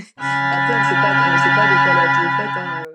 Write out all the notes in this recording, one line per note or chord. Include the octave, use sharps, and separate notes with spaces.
C#3 G#5 B5 F6 F#6 A6